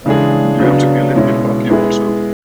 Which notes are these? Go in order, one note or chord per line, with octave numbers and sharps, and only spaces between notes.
C#3 E3 G#3 D4 G#4
C#3 F#3 B3 D4
B2 G#3 C#4 E4
G#3 B3 E4 G#4